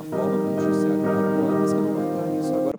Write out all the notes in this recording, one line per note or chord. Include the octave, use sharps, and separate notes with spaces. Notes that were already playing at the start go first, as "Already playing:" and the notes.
Already playing: D#3
G3 D#4 A#4 D#5
D#3
G3 D#4 A#4 D#5
D#3
G3 D#4 A#4 D#5
D#3
G3 D#4 A#4 D#5
D#3
C4 F4 C5
D#3
C4 F4 C5